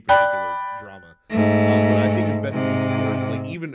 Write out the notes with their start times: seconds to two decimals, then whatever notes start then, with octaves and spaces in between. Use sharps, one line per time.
0.09 D5 G5 B5 F#6
1.30 G#2 A3
2.49 G#2 C3